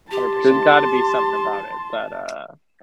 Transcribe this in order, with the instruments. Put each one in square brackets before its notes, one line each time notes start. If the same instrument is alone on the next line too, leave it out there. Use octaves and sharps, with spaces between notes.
[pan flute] G4 [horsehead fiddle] A5 [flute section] C6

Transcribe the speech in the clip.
Hundred There's percent. got to be something about it that uh,